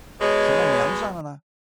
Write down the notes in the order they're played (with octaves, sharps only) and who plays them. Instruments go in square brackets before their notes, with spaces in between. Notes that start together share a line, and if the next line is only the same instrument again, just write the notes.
[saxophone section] B2 G#3 [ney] C#5